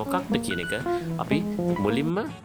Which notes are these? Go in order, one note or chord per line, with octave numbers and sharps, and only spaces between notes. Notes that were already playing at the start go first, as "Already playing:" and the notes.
C#4
A#3
F#6
F#6
F4
E3
G#3
F3
B5
A#3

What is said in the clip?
මොකක්ද කියන එක අපි මුලින්ම